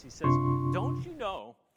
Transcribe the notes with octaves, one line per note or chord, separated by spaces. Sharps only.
F#2 C3 D4 F4 C6 C#6